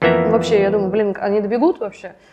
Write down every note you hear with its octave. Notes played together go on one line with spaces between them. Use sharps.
F2 E3 A#3 B3 E5 A#5